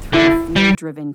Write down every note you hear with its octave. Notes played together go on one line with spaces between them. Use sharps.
D3 E4
G3